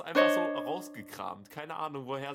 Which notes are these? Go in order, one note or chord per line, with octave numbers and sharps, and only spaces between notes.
D4 C5 C#5 D#5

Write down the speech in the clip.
einfach so rausgekramt. Keine Ahnung, woher